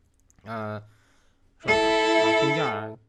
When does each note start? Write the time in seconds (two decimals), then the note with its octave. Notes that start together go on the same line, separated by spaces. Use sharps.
1.68 E4 A4